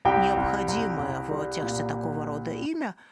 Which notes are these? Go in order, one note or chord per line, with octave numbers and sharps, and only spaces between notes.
C2 G4 G5
C2
C2
C2
G3
A#2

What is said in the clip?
необходимое в тексте такого рода имя,